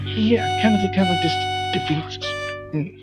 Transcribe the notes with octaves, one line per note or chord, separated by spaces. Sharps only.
F#5
F#5
D5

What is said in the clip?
yeah, kind of, kind of just defeats, mm,